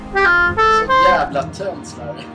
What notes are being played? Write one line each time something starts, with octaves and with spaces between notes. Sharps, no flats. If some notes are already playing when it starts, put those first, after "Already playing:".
G4
F4
A4
C5